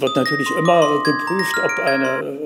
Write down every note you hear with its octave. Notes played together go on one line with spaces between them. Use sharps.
D#6
A#6
C6
D6
C6
G#6
A#5
A#6
F6
D7
G#6
C6